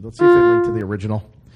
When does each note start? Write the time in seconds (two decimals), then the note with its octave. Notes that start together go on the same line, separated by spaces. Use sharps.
0.20 F4